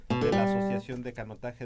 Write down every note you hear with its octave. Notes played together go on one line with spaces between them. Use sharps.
B2
D3
G3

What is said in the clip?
de la Asociación de Canotaje